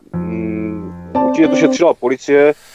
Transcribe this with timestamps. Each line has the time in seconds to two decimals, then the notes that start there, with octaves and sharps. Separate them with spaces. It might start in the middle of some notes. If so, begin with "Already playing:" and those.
0.14 F2
1.15 C4 D5 A5
1.44 C4 D4